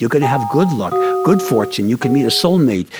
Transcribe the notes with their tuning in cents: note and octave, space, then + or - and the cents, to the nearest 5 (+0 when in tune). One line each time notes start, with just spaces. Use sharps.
G5 +45 A#5 +0 D#6 -10
F#4 +30 F5 +40 D#6 +0
G#4 -25 F#5 +0